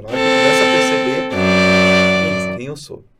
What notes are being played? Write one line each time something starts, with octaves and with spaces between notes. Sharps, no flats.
C4 A4
F#2 D5